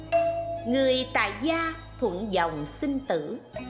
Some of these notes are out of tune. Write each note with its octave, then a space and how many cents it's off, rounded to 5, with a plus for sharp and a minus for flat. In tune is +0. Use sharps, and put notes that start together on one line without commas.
E5 +45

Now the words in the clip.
Người tại gia thuận dòng sinh tử,